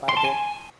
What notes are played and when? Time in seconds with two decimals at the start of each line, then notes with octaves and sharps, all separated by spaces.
0.09 C6
0.17 A5
0.25 G#5